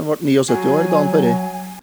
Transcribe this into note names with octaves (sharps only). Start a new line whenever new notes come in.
F#3 G#5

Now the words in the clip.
Han ble 79 år dagen før.